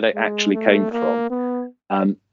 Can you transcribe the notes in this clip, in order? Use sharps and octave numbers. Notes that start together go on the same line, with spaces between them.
G#3
A3
A#3
B3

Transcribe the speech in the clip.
they actually came from. Um,